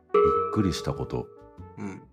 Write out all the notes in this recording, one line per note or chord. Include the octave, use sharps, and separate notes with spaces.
G#4 A#4